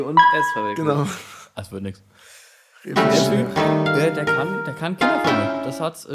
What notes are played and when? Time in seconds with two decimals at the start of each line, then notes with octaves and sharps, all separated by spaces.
0.17 B5 G#6
2.96 G3 A3 C#4 E4 F#4 G4
3.56 D#3 G3 A3 D#4
3.86 F5
4.27 A#4
5.01 D#4 F4 G#4 F5
5.24 C#4 D4 E4 G5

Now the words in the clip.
und S verwechselt. genau. Das wird nichts. Der. Typ, äh, der kann, der kann Kinderfilme. Das hat